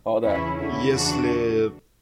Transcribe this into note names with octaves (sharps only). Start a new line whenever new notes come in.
E2 C#3 E3 C#4 E4
D2 D3 C#4 E4
E2 C#3 E3 D4 F#4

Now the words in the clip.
О, да. Если